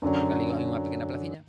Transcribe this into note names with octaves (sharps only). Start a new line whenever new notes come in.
F#2 D3 F#3